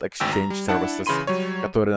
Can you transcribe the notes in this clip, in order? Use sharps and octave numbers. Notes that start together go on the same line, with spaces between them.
G#1 D2 G5 E6
A#5
G3
D4 E4 F#5 A5
C#3 E3 B5 C6 D#7
F#3 G3 C#5